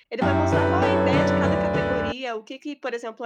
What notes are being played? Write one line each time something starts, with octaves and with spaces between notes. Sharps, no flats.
F#2 E4 G4
D3 G4 B4
F#2 A4 C#5
D3 B4 D5
D2 B4 D5
D3 B4 D5